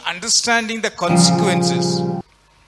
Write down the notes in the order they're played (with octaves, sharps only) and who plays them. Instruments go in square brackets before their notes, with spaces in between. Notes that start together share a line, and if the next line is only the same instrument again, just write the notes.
[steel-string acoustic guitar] A#2 C#3 F3 G3